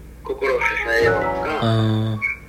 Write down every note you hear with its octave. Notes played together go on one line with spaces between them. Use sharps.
A#5 E6
G#4
E3 F#3 C#4 D5 E6 F#6
A#5 E6 B6
A3 G5 C6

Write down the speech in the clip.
心を支えようとあ、か、あ